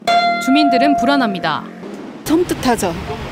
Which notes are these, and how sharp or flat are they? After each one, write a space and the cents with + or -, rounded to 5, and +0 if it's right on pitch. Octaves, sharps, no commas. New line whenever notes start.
F5 -15